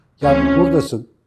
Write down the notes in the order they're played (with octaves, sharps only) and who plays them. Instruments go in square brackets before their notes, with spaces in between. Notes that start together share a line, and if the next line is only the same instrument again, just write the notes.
[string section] D2 C3 E3 C#4